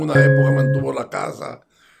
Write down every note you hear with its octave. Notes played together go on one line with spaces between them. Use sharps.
C#3 C5 G#6